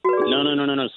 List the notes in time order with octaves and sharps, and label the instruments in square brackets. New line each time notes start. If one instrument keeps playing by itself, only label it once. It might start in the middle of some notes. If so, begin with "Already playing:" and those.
[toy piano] F#4
B4
D5
G#4
D#4